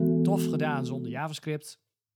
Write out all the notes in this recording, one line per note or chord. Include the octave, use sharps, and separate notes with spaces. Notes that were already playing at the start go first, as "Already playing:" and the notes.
Already playing: E3 G#3 B3 F#4 A4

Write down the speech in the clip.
tof gedaan zonder JavaScript.